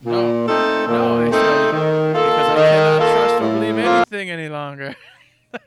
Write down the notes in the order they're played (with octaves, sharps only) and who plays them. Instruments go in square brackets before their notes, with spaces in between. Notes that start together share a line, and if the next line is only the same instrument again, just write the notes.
[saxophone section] A#2
A3 C4 D#4 A4
A#2
A3 C4 D#4 A4
D#3
A#3 F4 A4
D#3
A#3 F4 A4
A2
F3 A#3 F4 A4